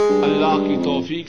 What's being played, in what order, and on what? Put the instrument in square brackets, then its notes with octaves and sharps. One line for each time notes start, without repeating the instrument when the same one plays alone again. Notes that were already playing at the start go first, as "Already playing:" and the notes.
Already playing: [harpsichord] G#3
[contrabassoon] G2
G2
G2
F2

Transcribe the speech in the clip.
اللہ کی توفیق